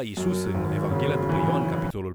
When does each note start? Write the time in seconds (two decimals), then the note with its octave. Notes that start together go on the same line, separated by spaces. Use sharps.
0.17 F#2
0.54 G#1
0.91 C#3
1.29 E3